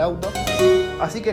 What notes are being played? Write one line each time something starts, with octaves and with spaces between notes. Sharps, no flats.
C5
F#5
D#5
F#4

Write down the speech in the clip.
auto. Así que